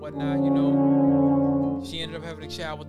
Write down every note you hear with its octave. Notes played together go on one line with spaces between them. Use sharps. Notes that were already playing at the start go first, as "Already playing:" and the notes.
D3 F3 C#4